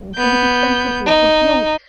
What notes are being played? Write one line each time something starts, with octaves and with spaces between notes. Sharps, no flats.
B3 G6
D#4